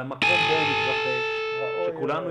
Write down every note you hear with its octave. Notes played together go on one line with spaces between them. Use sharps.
A4 G#5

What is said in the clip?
המקום בו הוא מתרחש, שכולנו.